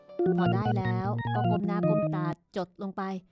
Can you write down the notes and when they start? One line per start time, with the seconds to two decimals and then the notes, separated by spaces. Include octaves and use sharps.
0.19 F4
0.26 F3 F#4
0.38 F#5
0.46 A#2 F5
0.65 A#2 F#5
0.85 A#2 A#5
1.05 A#2
1.19 A#5
1.25 A#2 G#5
1.35 F#5
1.44 F3 F5
1.64 F3
1.83 D#3 D#5
2.02 D#3